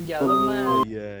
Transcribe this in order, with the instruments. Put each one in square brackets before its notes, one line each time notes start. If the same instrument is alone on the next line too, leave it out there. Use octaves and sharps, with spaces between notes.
[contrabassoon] C#3
[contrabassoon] C3 [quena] D#6
[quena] C6